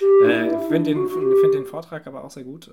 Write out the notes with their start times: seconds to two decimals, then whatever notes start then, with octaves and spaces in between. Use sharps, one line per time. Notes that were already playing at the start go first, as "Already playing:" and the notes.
Already playing: G4
0.25 D4
0.32 E4
0.70 D4
0.96 F#4
1.11 F#4
1.21 G4